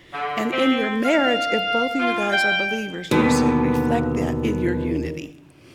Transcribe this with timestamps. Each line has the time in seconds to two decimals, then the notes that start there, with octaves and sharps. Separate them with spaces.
0.13 D3
0.52 C4
1.05 F5
2.00 F4
2.32 G5
3.11 D#2 B2 D3 B3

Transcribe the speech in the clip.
And in your marriage, if both of you guys are believers, you should reflect that in your unity.